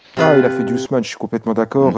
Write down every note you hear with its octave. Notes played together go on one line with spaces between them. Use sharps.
C3 F4 B4